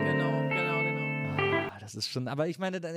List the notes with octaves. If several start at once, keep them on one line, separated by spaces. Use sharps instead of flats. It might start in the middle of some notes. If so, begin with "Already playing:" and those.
Already playing: D3 A3 C4 A#4
A4
G4
E4